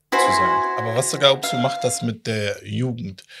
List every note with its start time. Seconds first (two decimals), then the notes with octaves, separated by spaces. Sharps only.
0.12 E4 F#4 C5 G#5
1.43 F5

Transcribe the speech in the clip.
zu sein. Aber was glaubst du, macht das mit der Jugend?